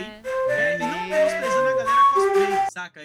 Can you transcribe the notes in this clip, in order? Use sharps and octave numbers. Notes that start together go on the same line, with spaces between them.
C5
D5
A5
D#5
E5
C5
C#6
G4
G4
G5